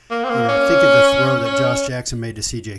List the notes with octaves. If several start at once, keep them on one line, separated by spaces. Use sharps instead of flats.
A#3
C4
A#3
C#4
C#4